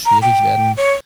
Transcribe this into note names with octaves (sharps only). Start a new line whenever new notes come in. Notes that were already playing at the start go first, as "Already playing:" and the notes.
A#5
G5
C#5